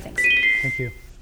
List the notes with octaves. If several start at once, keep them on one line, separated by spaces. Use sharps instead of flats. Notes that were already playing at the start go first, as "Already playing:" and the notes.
B6
D#7
G7
B6
C7